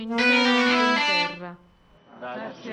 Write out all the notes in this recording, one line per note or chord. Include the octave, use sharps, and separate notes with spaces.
A#3
B3 B4
A#4
G4
F#4
D4
E4
D4